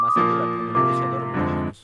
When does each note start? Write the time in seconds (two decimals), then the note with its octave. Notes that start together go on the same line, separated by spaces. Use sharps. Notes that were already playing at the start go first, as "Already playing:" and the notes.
Already playing: D6
0.08 D#6
0.16 A#2 F3 A#3 D6
0.75 C3 F3 A#3 F4 D6
1.34 F2 D3 F3 G#3 C4